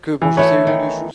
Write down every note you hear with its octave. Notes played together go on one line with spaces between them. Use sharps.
E3
A3 B3 B4 C#5
D#3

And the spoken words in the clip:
que bon, je sais une ou deux choses